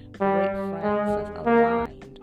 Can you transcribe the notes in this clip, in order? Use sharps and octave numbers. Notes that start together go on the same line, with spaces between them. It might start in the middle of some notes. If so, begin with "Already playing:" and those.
G3
G#3
A#3